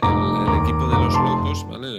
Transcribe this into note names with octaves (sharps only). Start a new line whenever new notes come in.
F1 A#5 D6
D#2 A#5 D6
F1 A#5 D6
A5 C6